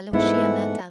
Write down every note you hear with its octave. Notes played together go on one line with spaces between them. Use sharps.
G#2 E3 A3 B3 E4 F#5